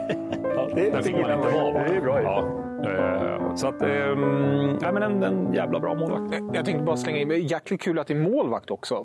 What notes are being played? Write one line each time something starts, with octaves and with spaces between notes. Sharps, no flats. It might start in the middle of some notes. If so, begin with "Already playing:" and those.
Already playing: A1 E5
E3
A1
C5
E3 D5
A1
G#2
D3 C5
D3 D5
C5
D3
A4
D3
D2
D2
F2 B4
B3
D3
F2 C5
F3
F2
D4
G#2
G#3
D4 B4
G#2
D4
B2 C5
B2
D4
B2
D4
D4
G#3
G#3
B2
B3
B2
G#3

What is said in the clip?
Ja, det, Där fick man inte vara bara. Det är bra ju. Ja. Eh, Så att, ehm, nej, men en, en jävla bra målvakt. Jag tänkte bara slänga in, det är jäkligt kul att det är målvakt också.